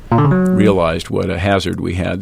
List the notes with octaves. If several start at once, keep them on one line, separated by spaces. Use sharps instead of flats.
A#2
D3
C#3
F#3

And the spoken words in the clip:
realized what a hazard we had.